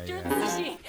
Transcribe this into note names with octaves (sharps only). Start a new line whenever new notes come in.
F2
C#3
F#2
G#3
F3